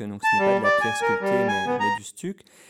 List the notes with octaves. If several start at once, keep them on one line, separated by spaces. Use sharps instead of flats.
A5
G3
D5
G#5
A#4
G3
G#5
B3
A#5